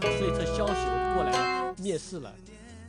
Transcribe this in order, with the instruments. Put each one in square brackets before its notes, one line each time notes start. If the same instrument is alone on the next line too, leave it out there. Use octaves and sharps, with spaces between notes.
[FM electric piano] B1 G#3 D6 [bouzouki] E3 B4 [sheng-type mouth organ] E4
[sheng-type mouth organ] F#4 [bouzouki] G4
[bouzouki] C4 C5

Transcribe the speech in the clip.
这一则消息，我就过来面试了。